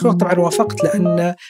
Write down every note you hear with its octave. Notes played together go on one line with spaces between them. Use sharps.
F3
A5
F#4
G#4
G#2
D5
G#3
D#5